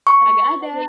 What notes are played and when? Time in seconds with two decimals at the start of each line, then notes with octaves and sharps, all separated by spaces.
0.07 C#6